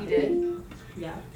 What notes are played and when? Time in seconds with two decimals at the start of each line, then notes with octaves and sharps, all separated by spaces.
0.11 A4
0.17 C#4
0.23 G#4
0.29 F4